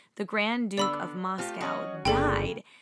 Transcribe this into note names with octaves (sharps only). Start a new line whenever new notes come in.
D3 B3 D4 D5 B5 E6
A3 C4 F4 G4
F#3 C#4 F#4 D#5
G1 C#3 G3 G#3 A#3 A4 G5